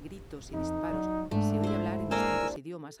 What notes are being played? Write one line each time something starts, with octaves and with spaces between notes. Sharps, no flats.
F2 D#4
F#3 D5
G#2 A3 D4
E4 C5
G#3 A#3 D4 A#4 C5 G#5 E6